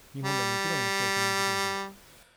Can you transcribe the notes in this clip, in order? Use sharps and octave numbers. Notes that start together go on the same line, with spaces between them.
G3